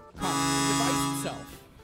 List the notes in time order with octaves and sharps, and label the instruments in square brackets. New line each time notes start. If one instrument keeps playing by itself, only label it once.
[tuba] C#3 [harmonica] E3 G#4